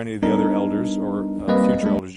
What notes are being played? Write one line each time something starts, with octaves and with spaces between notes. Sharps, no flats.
G3 B3 D4 D#4 A#4
G3 A#3 C4 B4 D5 D#5
G3 G#3 A#3 D4